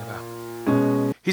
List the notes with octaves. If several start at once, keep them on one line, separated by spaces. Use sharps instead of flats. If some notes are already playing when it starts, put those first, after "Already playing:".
Already playing: A#2
B2 G#3 C#4